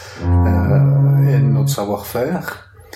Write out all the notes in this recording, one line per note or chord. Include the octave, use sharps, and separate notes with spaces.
F2
C#3